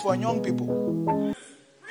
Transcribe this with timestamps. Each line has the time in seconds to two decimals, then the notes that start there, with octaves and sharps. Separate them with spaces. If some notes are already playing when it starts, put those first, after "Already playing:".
Already playing: G#5
0.08 B2
0.28 G#3 B3
0.47 B2
0.68 G#3 B3
0.87 E3
1.07 G#3 C#4 A5